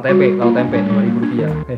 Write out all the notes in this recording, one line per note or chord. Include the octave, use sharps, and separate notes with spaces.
G3 F#4
G3
A#3 F4
D4
G3 D4
G3
A#3
D4
D#3